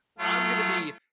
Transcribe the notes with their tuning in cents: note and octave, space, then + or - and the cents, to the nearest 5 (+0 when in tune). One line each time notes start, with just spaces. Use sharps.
F#3 +0 A3 +0 F4 -35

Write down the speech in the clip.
I'm going to be